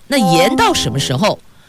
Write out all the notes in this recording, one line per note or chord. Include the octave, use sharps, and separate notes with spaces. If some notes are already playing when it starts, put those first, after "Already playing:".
C4
E2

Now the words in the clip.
那延到什么时候？